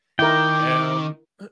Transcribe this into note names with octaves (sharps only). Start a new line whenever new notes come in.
D#3 E4 A#4 G5 D6